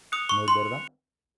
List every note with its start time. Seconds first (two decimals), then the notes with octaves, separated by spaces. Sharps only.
0.12 D#6 F#6 C#7 F7
0.29 C#6
0.48 C6